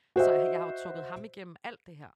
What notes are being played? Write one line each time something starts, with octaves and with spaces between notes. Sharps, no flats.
F#4 C5 D#5 E5